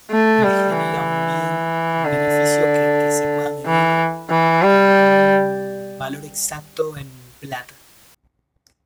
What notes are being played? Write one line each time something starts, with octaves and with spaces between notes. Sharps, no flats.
A3
G3
E3
D3
E3
E3
G3